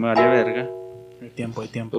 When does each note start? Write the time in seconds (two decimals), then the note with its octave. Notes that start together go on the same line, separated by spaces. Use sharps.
0.16 F#4 A#4 E5 G#5 B5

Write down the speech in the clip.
me vale verga. Hay tiempo, hay tiempo.